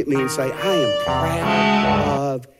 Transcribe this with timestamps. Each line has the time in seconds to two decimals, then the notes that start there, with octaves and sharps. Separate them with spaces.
0.15 D#3 A#4
0.57 D5
1.07 E2 C3 A#5
1.42 C#3 G#3 A3 F#4
1.83 C#2 G2